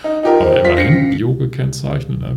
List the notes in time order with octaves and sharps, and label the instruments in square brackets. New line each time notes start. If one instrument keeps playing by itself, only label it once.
[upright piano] D#4
[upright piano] D#4 G4 A#4 [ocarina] F4
[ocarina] C5
[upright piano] F4 B6
[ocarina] D4 [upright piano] A#6 C7 C#7
[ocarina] C#4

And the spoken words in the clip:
Aber immerhin Bio gekennzeichnet, ne?